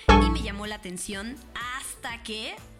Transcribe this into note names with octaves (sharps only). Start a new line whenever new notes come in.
A#1 G2 A4 G#5 C#6